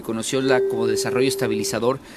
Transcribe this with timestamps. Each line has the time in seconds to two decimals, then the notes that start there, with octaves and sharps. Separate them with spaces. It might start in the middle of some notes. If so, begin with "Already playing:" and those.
0.41 G4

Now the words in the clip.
conoció la, como desarrollo estabilizador